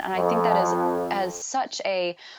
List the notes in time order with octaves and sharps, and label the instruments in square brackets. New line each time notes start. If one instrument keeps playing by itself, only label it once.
[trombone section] F2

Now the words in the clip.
And I think that is as such a